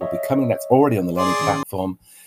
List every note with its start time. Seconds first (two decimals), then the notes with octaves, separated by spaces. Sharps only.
0.01 C#5 D#5 E5
1.18 G#4 D5 C6
1.39 A2 D#3 C#4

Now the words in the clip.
will be coming. That's already on the learning platform.